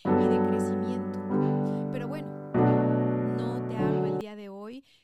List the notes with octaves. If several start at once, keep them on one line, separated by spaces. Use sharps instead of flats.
G2 F#3 B3 D4 A4
D3 G3 B3
B2 F#3 A3 D4 F#4
D3 F#3 C#4